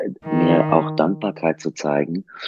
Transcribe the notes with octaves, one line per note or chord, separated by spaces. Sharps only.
D#3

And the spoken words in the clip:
mir auch Dankbarkeit zu zeigen.